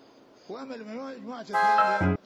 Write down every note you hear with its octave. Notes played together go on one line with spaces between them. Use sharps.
G#4 C5 E5 G#5
A#4 C5 D#5 F5 E6
F#2 E4 G#4